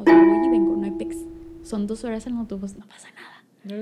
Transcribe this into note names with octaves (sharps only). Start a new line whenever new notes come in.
E4 F4 G4 E5 G#5